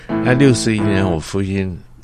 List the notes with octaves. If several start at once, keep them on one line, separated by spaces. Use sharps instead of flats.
A2 E3 A3
A2 E3 A3